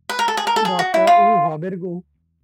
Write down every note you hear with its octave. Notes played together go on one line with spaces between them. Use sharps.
B4
A#4
A4
G#4
A#4
A4
G#4
F#4
E4
F4